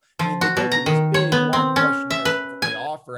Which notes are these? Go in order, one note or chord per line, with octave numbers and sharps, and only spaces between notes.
F3
F#4
B2
A#5
D#3
C#5
B3
C4
C#4
E5
B4
G#5